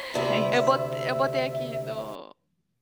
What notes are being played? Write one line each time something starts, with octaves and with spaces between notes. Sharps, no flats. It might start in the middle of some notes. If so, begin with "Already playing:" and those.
D2 C3 E4 E5